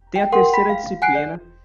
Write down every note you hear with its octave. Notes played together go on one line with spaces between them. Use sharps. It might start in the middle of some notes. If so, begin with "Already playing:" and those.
G5
A#4 F#5 G5 C6
G5 B5 B6
F5
F#5 G#5 F#6 C7 D7
D5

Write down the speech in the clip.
Tem a terceira disciplina,